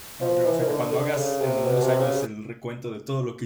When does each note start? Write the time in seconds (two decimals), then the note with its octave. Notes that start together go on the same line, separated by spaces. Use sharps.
0.21 F3
0.46 E3
0.60 D#3
0.69 D3
0.92 D3
1.17 C#3
1.41 C3
1.65 B2
1.82 C3
2.00 C#3